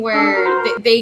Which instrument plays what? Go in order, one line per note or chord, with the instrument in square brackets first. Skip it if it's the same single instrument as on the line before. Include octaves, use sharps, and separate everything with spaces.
[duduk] D4 [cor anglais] A4
[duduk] F#4 [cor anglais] A#4
[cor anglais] C5
A#4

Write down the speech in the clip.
where they, they